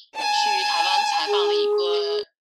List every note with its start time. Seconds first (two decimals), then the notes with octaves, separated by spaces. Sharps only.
0.14 G#5 A5
1.27 G#4